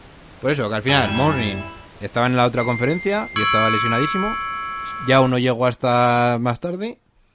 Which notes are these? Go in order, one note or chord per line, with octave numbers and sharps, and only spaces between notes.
F#2 G3 E4 G#5
C7
C#6 E6 G#6 C#7 D7 F#7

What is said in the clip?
Por eso, que al final, Morning estaba en la otra conferencia y estaba lesionadísimo. Ya uno llegó hasta más tarde.